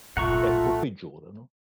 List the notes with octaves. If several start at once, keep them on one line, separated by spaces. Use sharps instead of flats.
B1 A#2 A3 F4 F#5 A#5 C#6